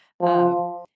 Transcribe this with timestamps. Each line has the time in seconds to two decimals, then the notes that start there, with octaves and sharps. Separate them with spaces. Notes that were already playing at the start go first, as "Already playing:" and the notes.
0.20 F3